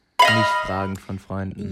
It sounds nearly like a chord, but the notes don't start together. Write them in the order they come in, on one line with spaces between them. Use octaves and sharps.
B5 F5 D#5 F6